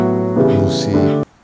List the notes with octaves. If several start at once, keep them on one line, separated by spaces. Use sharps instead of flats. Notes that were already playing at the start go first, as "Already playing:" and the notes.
Already playing: A2 F#3 B3 F#4
C#3 E3 G3 B3
D3 A3 D4 G4